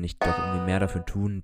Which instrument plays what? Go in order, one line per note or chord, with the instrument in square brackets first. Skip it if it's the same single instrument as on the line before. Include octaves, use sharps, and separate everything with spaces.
[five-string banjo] B3 D#4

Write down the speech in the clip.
nicht doch irgendwie mehr dafür tun,